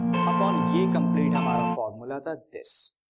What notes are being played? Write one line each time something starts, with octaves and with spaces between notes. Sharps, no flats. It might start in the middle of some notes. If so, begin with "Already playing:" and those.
Already playing: A#2 F3 A#3
A4 C5
F4 A4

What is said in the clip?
अपॉन ये कंप्लीट हमारा फॉर्मूला था this